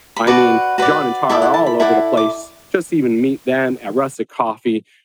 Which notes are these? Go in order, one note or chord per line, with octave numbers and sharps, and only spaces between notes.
B5
F#4 B4 D5 A5
F#4 B4 D5 F#5
E4 A4 D5 E5
F#5
A5
B5
E4 A4 D5 F#5
D6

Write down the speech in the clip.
I mean, John and Tara are all over the place. Just even meet them at Russet Coffee.